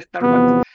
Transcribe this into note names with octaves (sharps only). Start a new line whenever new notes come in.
E2 C3 F3 B3